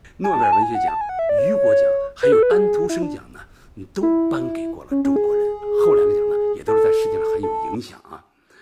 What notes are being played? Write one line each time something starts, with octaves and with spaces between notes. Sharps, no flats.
G#5
A5
G#5
A5
G#5
F#5
A5
G#5
F#5
E5
D5
C#5
B4
A4
B4
G#4
E4
D4
E4
C#4
C#4
G#4
A4
A4